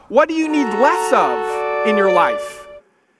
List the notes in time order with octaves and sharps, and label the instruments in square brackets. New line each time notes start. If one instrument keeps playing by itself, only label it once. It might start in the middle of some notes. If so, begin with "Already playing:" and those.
[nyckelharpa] F#4 A4 [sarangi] A#5
[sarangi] D5